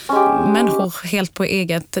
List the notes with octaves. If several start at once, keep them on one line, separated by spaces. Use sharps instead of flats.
G#3 C#4 G4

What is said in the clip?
människor helt på eget...